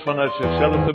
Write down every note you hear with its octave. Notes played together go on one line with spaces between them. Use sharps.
D5
C6
E2
G#5
G#1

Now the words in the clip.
vanuit zichzelf de